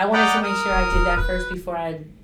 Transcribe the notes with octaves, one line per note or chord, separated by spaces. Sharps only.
D5 D#5 F#5 G5 A#5 B5
A#4 D#6
B4